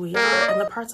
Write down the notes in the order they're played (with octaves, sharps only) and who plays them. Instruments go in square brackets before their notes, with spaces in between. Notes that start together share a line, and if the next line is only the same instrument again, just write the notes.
[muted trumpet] A#3 [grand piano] A#4
[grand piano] A4
C#5
D5
D#5